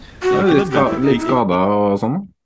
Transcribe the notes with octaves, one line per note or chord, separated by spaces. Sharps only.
F#4
G4
G4
E4
D#4
E4